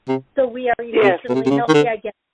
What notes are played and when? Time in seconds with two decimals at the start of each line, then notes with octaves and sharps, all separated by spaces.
0.08 C3
1.03 C3
1.29 B2
1.34 C3
1.46 C3
1.50 C#3
1.69 D#3
1.74 D3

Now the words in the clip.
so we are emotionally yes. healthy. I get